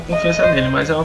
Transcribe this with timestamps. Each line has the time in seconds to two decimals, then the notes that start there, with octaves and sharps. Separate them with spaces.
0.11 D#5
0.43 C5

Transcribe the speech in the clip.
confiança nele, mas é uma